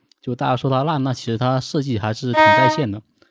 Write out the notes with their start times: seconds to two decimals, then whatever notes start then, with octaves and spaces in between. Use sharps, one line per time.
2.34 D#4